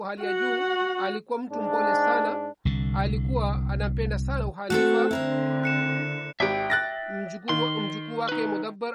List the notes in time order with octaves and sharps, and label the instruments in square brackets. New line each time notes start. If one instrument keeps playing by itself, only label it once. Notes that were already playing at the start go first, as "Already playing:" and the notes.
[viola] F#4 F#5
[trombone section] G#2 D4
[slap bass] C2 D3
[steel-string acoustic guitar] A3 C4 A4 [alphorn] F#4 [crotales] F#6
[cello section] D3 [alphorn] C4 [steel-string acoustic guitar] E4 A#4 C5
[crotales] F#6 C#7 E7
[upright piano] G#1 G4 [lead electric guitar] E5 G5
[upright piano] F#6 A6 A#6
[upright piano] D#3 [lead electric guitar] C6
[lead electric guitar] D#4 B4